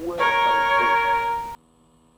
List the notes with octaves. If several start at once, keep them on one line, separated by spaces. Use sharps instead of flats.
A#4 C#5